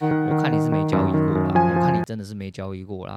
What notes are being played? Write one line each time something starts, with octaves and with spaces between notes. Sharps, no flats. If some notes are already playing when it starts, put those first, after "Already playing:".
Already playing: D#3 F#5
D#3
D#3
D#3
D#3
F#2
D#3
F#2
F3 G#5
F3